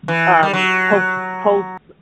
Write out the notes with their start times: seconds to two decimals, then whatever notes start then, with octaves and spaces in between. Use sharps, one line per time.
0.08 E3
0.43 G3
0.53 F#3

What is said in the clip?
um, post post